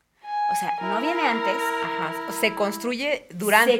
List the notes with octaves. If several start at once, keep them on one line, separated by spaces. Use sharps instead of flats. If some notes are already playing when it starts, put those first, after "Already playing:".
G#5
E4 A#4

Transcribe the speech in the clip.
O sea, no viene antes. Ajá, se construye durante.